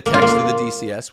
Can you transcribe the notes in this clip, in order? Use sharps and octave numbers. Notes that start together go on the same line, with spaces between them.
A#3
F4
A#3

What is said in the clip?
text of the DCS,